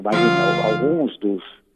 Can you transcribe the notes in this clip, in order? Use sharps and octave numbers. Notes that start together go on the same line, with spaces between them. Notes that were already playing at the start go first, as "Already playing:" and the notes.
D2 F3 F4 F5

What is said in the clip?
Imagine, alguns dos,